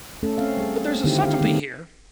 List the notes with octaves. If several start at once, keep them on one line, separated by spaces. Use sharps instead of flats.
A3 C#4 A4
C4 C#4 F5
G3 G#4
D3 D#3 C4 D#4 E4 G4
G4 G#4 F5
D#3 G3 A3 B3 D4 D#4